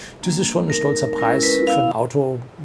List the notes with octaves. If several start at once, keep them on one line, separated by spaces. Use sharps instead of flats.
G3 A#3 D4
A3 C4 D#4 A#4
G#3 C#4 E4 A#4
B4
B3 E4 F5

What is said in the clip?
Das ist schon ein stolzer Preis für ein Auto,